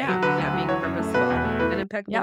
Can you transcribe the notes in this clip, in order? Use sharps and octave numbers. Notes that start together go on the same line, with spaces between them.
F#3
D3 B4
D2
F#3
E3 C#5
F#2
A3
B2 B4
E2
B4
A3
E3 B4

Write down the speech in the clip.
Yeah. Yeah. Being purposeful and impeccable Yep.